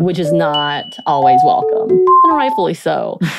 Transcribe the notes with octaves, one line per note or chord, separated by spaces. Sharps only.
D5
F#7
A5
F#5
A4
F#4
C6
A5